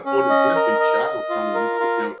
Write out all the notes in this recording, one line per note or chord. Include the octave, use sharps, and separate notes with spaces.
C#4
D#5
A#4
D#5
D#5
F4
A#4
F4